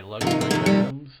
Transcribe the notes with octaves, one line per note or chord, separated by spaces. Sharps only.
F2 C3 D#3
F4
D#4
C4
F2 C3 D#3 A#3
G3